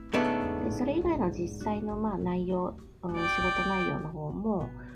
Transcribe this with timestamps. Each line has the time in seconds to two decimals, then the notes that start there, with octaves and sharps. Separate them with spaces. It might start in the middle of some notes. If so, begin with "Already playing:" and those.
0.13 G#2 C#3 A3 B3 D4
3.16 D5 G5